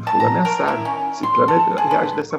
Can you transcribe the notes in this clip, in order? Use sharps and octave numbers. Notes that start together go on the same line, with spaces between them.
A5
A#5
A#4
E4
C#4
C6
A4
G#4
B4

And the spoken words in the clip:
fulano é assado, ciclano é, reage dessa